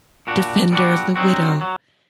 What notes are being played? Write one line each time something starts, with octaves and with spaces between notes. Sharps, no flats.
A#2 G3 D4 F#4
A#2 G3 D4 F#4
G2 F#3 C4 D#4 F#4
F#3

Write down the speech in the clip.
defender of the widow,